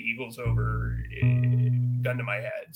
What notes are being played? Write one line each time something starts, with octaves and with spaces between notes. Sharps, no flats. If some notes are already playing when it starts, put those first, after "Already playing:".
A#1
B2